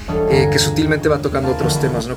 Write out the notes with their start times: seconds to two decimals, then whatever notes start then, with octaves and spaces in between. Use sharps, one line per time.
0.08 E1 G3 D4 A4 C#5 D#5
0.30 G2 D3 F4 G#5 A#5
0.85 G3
1.43 A#3 F4 C5 A5
1.58 F2 D3 E3 C#4 E7
1.75 B5